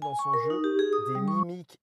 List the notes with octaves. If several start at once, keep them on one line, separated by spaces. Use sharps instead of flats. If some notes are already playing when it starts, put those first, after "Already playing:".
G#5
C#6
A#4
D#4
G4
G#4
D#6
G3
C#6